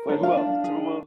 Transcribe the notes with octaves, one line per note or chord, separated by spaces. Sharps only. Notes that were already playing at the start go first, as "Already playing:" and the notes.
Already playing: A#4
D4
F5
D4
G#4